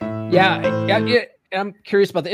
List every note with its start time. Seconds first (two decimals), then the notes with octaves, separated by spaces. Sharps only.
0.01 A2 E5
0.32 E3 D5
0.64 A2 C5
0.95 A3